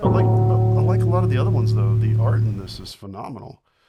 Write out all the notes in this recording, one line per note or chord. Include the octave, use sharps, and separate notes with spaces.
D1 A2 F#3